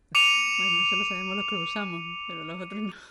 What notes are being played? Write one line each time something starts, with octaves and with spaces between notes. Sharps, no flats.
D6 C#7 D#7 F7